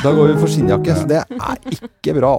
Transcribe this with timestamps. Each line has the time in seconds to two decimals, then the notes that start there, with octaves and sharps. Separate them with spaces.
0.09 D#3 G#3 A#4
0.24 A#4
0.36 G#4
0.61 F#4
0.95 D#4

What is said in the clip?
Da går vi for skinnjakke, så det er ikke bra.